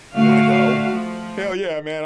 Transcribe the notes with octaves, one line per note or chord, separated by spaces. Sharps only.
D3 A3 F#4 F5
F3